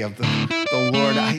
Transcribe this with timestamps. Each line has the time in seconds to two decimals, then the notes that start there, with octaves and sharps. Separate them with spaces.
0.23 A2 D3
0.51 E4
0.66 D5
0.94 A3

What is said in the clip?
of the, the Lord. I